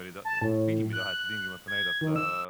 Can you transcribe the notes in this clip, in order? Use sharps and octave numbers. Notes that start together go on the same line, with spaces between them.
A5
A2
F#6
G#6
D#3
E6